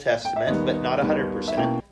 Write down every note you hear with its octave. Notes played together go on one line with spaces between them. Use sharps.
G5
E5
D#2 D#3 G3 B3 D#4 D#5
D#2 D#3 G3 B3 D#4
E5
B2 A#3 C#4 E4 G5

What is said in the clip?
Testament, but not 100%.